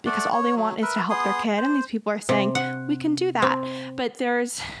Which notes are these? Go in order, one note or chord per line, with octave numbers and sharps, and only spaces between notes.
A3 D5 F#5
C#5
F#3
A#4 B4 E5
B3 G#4 C6 D#6
C5
C3
F#5
C4